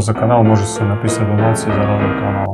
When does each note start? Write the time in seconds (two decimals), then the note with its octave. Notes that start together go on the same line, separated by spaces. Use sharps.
0.15 C2 C3 F#3 F#5
0.45 A2 F3 A3 F5
0.76 A#2 F3 A#3
1.07 A2 F3 A#3 D#5
1.38 F2 C#3 F#3 A3
1.69 C2 C3 F#3 D#5
1.84 C#5
1.99 C2 C3 D#3 A#3 D#5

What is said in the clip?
za kanal može se napisati donacije za razvoj kanala.